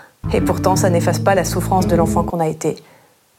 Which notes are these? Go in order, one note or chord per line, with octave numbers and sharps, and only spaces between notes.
G#1 E2
F#2 D3 D4
A2 D#3
A1
C#2 F#2 A2 G#3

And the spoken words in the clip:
et pourtant ça n'efface pas la souffrance de l'enfant qu'on a été.